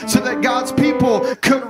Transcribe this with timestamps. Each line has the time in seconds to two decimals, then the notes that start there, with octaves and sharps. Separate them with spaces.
0.02 A3
0.13 G#3
0.30 D4
0.47 C4
0.64 C4
0.82 B3
1.05 C4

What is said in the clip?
so that God's people could